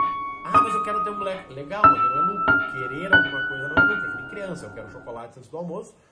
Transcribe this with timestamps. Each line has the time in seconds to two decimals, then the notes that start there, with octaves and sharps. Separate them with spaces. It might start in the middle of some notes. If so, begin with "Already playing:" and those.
Already playing: C#6
0.54 D#6
1.84 E6
2.48 F6
3.13 F#6
3.77 F6